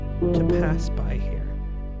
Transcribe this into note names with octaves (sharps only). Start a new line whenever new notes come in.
F3
E3
F3
E3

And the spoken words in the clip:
to pass by here